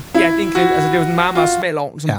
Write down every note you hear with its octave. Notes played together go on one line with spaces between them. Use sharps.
E4
F#4
F4